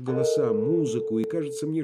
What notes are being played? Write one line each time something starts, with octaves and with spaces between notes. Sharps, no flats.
A4 A#4 D#5 F#5 G#5 E6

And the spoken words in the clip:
голоса, музыку, и кажется мне,